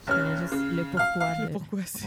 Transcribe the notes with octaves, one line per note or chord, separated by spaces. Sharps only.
F1 C#4 F6
C#3
F5 F6
F5